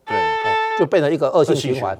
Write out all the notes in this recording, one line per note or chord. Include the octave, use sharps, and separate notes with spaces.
A4
A4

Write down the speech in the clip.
对，哎，就变成一个恶性循环。